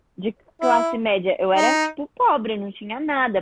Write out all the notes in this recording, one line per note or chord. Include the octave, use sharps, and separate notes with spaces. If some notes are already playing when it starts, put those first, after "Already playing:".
E4
D#4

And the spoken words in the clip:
de classe média. Eu era tipo pobre, não tinha nada.